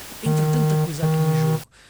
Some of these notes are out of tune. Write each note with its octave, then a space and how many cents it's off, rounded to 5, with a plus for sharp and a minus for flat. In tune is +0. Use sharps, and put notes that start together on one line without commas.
D#3 -15
D#3 +25